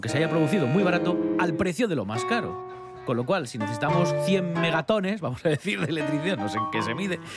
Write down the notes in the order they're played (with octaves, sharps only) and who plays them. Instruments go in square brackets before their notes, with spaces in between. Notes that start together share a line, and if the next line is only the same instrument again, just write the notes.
[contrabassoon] A2 [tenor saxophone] D#3
[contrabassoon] G#2 [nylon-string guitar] E3 F3
[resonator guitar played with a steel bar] A#2 F#4
D4
[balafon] D3 F4 C#6 [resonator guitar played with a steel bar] A4 D5
[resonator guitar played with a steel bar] G#3 E4 G4
[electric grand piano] D4 D#4 D#5
D#4 G5
[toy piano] C#6
[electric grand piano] E3 [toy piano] A#5 C6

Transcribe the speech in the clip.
que se haya producido muy barato, al precio de lo más caro. Con lo cual, si necesitamos 100 megatones, vamos a decir de electricidad, no sé en qué se mide,